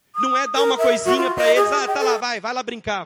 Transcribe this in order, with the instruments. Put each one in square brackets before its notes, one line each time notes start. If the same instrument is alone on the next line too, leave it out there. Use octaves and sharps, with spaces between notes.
[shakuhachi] D#6
A#4
E5
F#4
F4
D#5
G#4
G5
A4